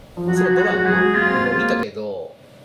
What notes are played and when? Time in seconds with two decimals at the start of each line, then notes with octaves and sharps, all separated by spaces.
0.17 F3
0.27 F#3 F#4
0.36 G#4
0.45 F#4
0.56 F#4
0.71 G#3
0.80 F#3
0.85 G#3 G#4
1.14 A#3 F4
1.27 C4
1.38 A#3
1.44 F4